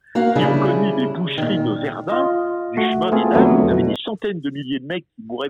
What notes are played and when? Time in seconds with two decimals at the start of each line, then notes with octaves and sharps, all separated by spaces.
0.15 A#3 F#4 A#4 F5
0.36 C#3 G3 D4 E4 G#4
1.38 A#2 D#3
2.10 F4 D#5
2.77 A3 F#4
3.12 A3 B3 C4 F4 G#4 A4
3.35 F2 D3 F#3 A3 B3
3.71 B2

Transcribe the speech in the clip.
qui ont connu les boucheries de Verdun, du chemin des dames, où tu avais des centaines de milliers de mecs qui mouraient